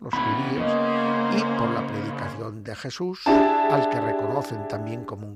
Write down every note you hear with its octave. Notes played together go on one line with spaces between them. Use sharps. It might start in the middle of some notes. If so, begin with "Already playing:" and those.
B2 E3 B3 C#4 B5
C#3 A#3 B3 C5 D#5
D4 E4 G4 G#4 A5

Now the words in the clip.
los judíos, y por la predicación de Jesús, al que reconocen también como un